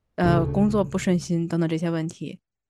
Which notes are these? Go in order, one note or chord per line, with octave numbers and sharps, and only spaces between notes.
D#1 D2 C#3 A3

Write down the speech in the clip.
呃工作不顺心等等这些问题。